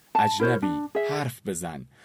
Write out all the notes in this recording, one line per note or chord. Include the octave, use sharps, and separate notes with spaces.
A5
E4 A#4 C5 C#5
D4
G#4 E5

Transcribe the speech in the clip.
اجنبی حرف بزن.